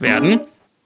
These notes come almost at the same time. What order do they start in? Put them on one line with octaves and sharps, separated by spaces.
B3 G#4 D4 F4 D#4